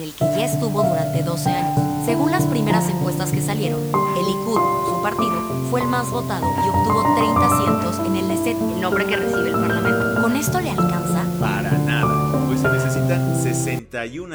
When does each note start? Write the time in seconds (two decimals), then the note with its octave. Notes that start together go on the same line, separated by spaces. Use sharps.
0.21 D3 E5
0.52 D3
0.79 E5
0.83 D3 F5
1.14 D3
1.46 D3 G5
1.77 D3
2.08 E4
2.39 D3
2.70 F3 A#5
3.01 D3
3.32 D3
3.63 A#3
3.94 G3 C6
4.25 G3
4.56 F4 C6
4.87 F4
5.18 A3 D6
5.50 C3
5.81 C3 C6
6.12 C3
6.42 G2 A#5
6.58 A#5
6.74 G2 A#5
6.90 C6
7.05 D4 A#5
7.21 C6
7.36 G2 D6
7.52 E6
7.67 A3 E6
7.99 E4
8.29 E4
8.61 A3
8.92 G3 F6
9.12 G6
9.23 A#3
9.33 F6
9.54 A2 E6
9.70 G6
9.85 A#3 F6
10.00 F6
10.16 A3 F6
10.47 D2
10.78 F3 E6
11.09 F3
11.40 D2
11.71 D3
12.03 D2 D6
12.34 C4
12.64 C3 F6
12.96 C3
13.27 E3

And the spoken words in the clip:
el que ya estuvo durante 12 años. Según las primeras encuestas que salieron, el Likud, su partido, fue el más votado y obtuvo 30 asientos en el Neset, el nombre que recibe el Parlamento. ¿Con esto le alcanza? Para nada. Pues se necesitan 61